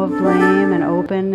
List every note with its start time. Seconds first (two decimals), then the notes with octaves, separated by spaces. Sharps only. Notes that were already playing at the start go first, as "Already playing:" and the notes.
Already playing: C4 D4
0.09 A4
0.24 D4 G4
0.40 A4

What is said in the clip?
of blame and open